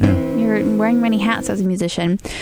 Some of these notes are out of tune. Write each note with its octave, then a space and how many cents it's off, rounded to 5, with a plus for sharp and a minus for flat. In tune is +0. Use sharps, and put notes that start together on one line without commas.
E3 -30 C4 +0